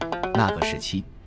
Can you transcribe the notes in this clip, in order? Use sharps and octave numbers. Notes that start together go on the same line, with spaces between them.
E3
F3
F#3
G3
G#3
A3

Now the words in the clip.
那个时期，